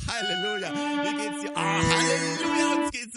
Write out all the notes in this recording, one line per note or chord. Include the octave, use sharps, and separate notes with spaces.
F#5
D4
E3 B3
D4 E4